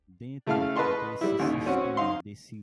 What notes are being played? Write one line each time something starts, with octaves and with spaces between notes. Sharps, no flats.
C#3 A3 E4 A4 F5 F6
B4 D#5 A5 C6 C#6
G3 E4
A1 D#2
C4 C#4 F#4 C#5 F#5
D#4 F5 C6